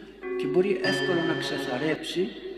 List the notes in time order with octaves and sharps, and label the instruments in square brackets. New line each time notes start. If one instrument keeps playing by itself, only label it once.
[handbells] C4 F#4 G4
[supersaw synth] C#3 [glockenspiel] A6 G7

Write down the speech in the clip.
Και μπορεί εύκολα να ξεθαρέψει